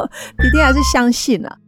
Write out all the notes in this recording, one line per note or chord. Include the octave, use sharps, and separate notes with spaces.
C2 A6
F6
C6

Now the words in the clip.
弟弟还是相信了。